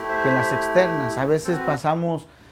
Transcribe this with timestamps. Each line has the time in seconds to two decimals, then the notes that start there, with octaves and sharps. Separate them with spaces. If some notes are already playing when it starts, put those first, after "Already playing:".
Already playing: A3 E4 G4
0.09 C5 E5
1.45 C4 F#4 A4 C5
1.59 B4